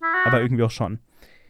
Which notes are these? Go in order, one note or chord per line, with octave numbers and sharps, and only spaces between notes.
E4
F#4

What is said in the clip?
aber irgendwie auch schon.